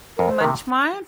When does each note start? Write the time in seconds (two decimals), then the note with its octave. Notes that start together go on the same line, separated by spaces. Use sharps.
0.18 F2 A#4
0.30 C5
0.41 C3 D#3 A#4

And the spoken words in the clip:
manchmal,